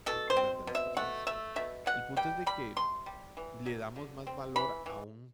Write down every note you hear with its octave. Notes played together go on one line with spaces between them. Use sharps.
B2 A4
C5
C4
B2
E5
A3 F#5
A3 E5
B2 E5
B2 F#5
G3 G5
G3 B5
C3 C6
G3
E3
F#3
D3
C4
E3 B5
E3